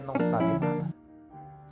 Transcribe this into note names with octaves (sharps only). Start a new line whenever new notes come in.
C#4
F3 A#3 D4
C#4 E4
D3
A#3 D4